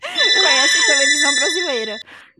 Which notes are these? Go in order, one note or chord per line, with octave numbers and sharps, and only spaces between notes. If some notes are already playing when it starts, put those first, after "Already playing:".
A6 B6